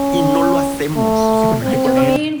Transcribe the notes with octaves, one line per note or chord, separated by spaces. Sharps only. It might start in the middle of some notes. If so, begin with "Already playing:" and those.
Already playing: C#4
A3
C4